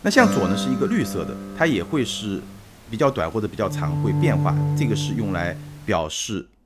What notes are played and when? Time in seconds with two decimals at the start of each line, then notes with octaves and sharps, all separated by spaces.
0.16 G2 G3 C4
3.61 G2 D3